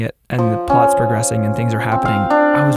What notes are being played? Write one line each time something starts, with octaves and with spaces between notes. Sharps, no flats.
F3
C#4
C4
F5
D4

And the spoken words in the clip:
it and the plot's progressing and things are happening, I was